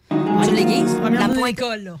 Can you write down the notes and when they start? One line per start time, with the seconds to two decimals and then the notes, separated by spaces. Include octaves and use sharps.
0.11 D#3 F#3 D#4
0.26 G#3 G#4
0.34 D#3
0.41 F#3 F#4
0.56 F3 A#3 F4
0.79 D#3 F#3 D#4
1.02 A#3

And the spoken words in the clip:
Ouais. Tu l'aiguises. Première la pointe- d'école, là.